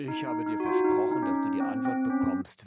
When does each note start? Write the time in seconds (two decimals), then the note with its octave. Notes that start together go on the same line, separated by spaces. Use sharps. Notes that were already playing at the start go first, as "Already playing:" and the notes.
0.08 D#4
0.27 D#4
0.46 D#4
0.60 F#4
0.66 F4
0.85 D#4
1.11 D#4
1.23 C#4
1.60 C4
1.85 C4
2.10 C#4